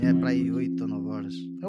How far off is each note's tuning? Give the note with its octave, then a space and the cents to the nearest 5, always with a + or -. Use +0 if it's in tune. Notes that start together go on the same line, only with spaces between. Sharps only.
F3 -30 C4 +40